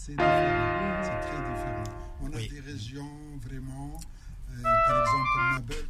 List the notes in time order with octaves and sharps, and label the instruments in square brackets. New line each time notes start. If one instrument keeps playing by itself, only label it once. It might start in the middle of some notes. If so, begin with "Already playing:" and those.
[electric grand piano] D#2 F4 D#5 F5
[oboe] E5
D5
C6
D6
F4